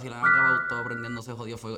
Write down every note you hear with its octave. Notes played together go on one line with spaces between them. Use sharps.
D6 F6 F#6 B6